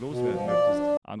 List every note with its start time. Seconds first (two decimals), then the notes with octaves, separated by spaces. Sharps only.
0.09 B2
0.31 F3
0.47 D5
0.67 D4